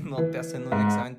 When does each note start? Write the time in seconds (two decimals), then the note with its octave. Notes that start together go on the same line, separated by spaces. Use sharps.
0.18 E3
0.72 G#2